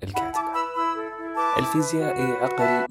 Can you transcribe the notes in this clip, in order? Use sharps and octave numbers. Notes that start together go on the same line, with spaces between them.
E4 F#5 B5
E4 A5 D6
B4 B5 E6
E4 B5 E6
A4
E4
B4 A5 D6
E4
B4
F#4
B4
F#4
B4 E5 A5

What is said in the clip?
الكاتبة. الفيزيائي عقل